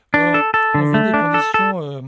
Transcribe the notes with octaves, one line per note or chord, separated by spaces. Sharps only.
D4
A4
A4
D3
A3
D4
A4
A4